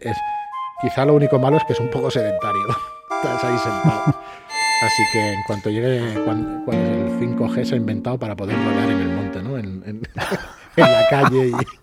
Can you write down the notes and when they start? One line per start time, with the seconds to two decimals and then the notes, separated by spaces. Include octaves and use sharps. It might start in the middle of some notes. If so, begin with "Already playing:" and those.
0.07 G#5
0.52 C6
0.77 F5
1.03 D#5
1.21 D#5
1.51 A5
1.68 A#4
2.15 D#5
2.40 D6
3.11 E4 G4 F5 D6
4.51 A5 C7
6.01 G#2
6.15 D#4 A4 D5
6.27 G5 E6
6.72 F3 A#3 C#4
8.48 A#3 C#4 G4
10.80 E5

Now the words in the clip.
es, quizá lo único malo es que es un poco sedentario. Estás ahí sentado. Así que en cuanto llegue, cuál, cuál es el 5G se ha inventado para poder rolear en el monte, ¿no? En, en, en la calle